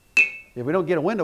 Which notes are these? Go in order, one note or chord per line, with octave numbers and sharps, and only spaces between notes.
C#7 D#7 E7